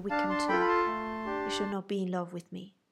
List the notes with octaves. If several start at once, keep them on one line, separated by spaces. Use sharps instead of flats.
D4 F5 A5
A5 C6
F4 A4 G5 B5
B5
A5 C6
A3
D4 G4